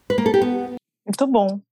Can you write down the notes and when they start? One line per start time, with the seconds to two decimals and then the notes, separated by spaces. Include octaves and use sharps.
0.10 B4
0.18 A#3
0.26 A4
0.34 G4
0.42 B3